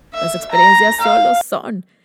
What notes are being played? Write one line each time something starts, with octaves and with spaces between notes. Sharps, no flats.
E5
A#5
F5